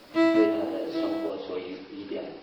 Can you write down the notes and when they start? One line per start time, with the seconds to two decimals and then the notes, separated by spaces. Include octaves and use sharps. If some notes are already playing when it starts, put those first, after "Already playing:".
0.15 E4
0.93 E4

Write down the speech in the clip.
为他的生活做一一点